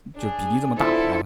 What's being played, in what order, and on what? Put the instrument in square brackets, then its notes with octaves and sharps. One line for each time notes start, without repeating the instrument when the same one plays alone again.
[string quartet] D4 G#4
B3 D4 E4 F4 A4 C5